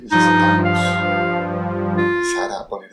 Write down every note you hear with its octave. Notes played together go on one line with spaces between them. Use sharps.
G2 F3 D#4
F5
F4